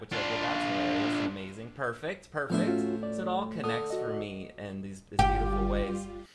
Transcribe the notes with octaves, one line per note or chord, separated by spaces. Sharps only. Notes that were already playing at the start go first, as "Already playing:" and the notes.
D4 F4
A2 F3 B3 D4 C5 E5
C#4 F4 F#4
D5
D3 D#6
F#4 D#5
G1 G3 F4 G4